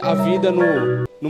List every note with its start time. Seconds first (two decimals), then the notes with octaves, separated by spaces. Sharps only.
0.02 C3 G3 E4 C#5
0.19 A#4 E5 A#5
0.36 B4 A#5
0.59 B4 D5 C#6 F6 G#6 A6
0.75 B2 D#4 F#4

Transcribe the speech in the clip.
a vida no, no